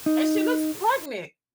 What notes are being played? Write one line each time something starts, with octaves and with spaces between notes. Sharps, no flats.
D#4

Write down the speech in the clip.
and she looks pregnant.